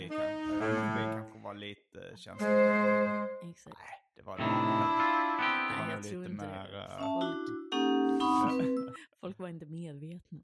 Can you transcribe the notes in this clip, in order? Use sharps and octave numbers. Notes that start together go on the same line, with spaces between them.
D#4
A2
G#3 C5
A2 C3 D#3 D4 E4
F4
B3 C4 G4
C#4 E5 A5
D4 E4 F#4
A#3 C#4 D#4 G4 A4 F#5
C4 D#4 F#5 B5 C#6 D#6
C4 B4
E6